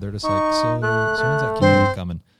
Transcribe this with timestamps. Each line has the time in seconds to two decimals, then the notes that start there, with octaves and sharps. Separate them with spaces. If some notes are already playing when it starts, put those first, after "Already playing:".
0.24 D#4 C#6
0.82 A3 F#6
1.18 A3
1.61 G2 C4 C5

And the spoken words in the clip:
they're just like, so so when's that kingdom coming?